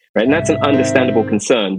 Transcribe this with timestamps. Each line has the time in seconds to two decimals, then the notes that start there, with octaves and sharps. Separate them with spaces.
0.24 C2 G#2 B2 E5
0.71 D#3 C4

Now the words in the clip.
Right? And that's an understandable concern.